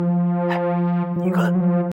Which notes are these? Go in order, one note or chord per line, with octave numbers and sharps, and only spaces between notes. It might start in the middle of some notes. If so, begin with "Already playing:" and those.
Already playing: F3
F3
F#3
F3
F#3
F3